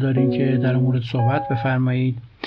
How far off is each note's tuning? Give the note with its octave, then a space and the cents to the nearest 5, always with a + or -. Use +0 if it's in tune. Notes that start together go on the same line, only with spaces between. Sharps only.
B3 -20 F#4 +0 C#5 +0
C#5 +0 G#5 -35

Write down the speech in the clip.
دارین که در مورد صحبت بفرمایید